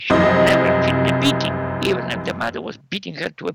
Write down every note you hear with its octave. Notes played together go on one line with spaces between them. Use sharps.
F1 C2 F#2 C3 F3 D#5